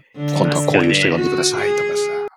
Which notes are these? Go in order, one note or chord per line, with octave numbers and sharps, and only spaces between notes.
D3
F#4
G#4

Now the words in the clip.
今度はこういう人呼んでくださいとかさ。